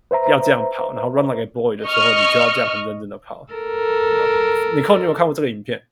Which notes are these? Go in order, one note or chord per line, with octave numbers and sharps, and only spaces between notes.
B4 C5 E5 A#5
D#5 C#6 F6
A4 A#4